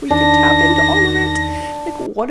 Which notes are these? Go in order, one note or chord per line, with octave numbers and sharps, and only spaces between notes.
E2 D#3 D4 A#6